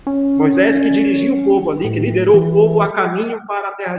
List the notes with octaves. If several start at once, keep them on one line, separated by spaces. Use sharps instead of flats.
C#4
A2
E3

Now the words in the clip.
Moisés que dirigiu o povo ali, que liderou o povo a caminho para a terra